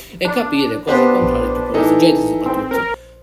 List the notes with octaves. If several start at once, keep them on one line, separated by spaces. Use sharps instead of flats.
D4
B3 D4 G4 C5
E3 D#4 A4
C4
A#4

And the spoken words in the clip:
e capire cosa comprare per quale esigenze soprattutto.